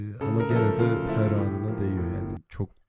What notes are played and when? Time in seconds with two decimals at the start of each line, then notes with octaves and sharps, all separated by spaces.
0.21 C#3 A4
0.40 A#4
0.50 F3 A3
0.56 A4
0.59 A#4
0.79 C#3 F4
1.08 F3 A3 E4
1.38 A2 G4
1.68 F3 A#3
1.97 A2